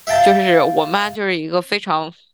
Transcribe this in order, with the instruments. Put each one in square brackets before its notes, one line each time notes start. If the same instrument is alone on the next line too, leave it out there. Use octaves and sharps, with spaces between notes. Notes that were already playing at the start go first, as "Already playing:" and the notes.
[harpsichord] E5 F5 G5 A5 A#5